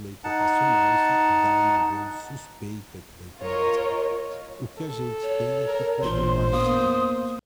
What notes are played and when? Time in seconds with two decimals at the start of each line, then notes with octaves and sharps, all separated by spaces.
0.24 D#4 F#5 A5
3.39 F4 A#4 C#5 D#5
4.78 A4
5.23 C#5
5.67 A#4
6.02 A1 A#2 D4 C5 C6
6.52 A#3 B3 F5 D#6